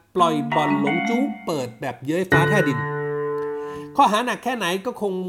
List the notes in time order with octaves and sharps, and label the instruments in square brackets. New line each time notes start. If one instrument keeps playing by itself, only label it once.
[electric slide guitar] A#3
[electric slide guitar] F#4 E5 A#5 [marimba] F#5 A5 D6
[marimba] G3 G#3 C#4
[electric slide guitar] F5 F#5
[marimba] A3
[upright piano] D3 F#6 A#6